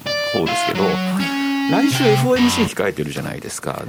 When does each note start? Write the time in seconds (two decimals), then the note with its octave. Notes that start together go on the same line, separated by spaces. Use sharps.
0.06 D5
0.47 E4 F5
0.75 F#3
1.20 C#4
1.92 C3 G5
2.36 F#2 B5